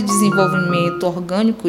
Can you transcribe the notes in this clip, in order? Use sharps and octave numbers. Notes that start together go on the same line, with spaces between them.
F4 C#6
D#3
F6
D#3 D#6
D#3 F6
C#3 D#6
F4